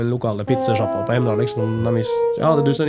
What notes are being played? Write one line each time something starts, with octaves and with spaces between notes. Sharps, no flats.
C4
E4
G#4
B4
A#4
A#3